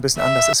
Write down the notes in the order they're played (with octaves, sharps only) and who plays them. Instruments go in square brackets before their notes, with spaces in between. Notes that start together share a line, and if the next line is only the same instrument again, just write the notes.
[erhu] E5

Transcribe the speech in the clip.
bisschen anders ist.